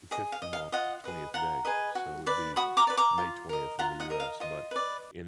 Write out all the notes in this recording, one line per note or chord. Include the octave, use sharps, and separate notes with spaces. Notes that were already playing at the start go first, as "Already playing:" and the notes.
G#4 D#5
F5
D#5
F5
F4 D#5 F#5
G#4 B4 D#5
F4 F#5 A#5
G#4 B4 D#5
F#4
B4 D5
F#4 B5 D#6
A#5 D6
B4 D5
A#5 D6
F4
A#4 D#5
F4 F#5 A#5
D#5 F#5
A#4 D#5
F5
F4 D#5
B4 D5